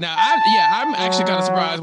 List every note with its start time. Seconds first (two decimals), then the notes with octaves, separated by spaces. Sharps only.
0.17 A5
0.97 F#3